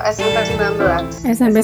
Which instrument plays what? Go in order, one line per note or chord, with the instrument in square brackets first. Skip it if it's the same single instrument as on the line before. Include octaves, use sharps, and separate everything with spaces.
[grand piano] G3 [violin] A4
[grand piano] C4 E4